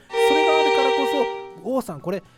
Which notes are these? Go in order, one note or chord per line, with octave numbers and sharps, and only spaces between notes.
G4 A#4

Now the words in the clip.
それがあるからこそ王さんこれ